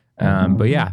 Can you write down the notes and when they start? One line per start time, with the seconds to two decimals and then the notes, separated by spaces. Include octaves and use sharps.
0.23 F2 D#3
0.41 A2 G3 G#3 C4
0.55 A2
0.70 E3